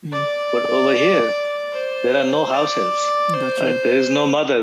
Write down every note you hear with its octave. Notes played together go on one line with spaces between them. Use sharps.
D5
C5
D5
C5